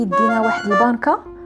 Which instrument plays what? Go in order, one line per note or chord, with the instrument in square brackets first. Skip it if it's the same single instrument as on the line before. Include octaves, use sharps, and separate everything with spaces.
[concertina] C#5
F5
F5
F#6
D5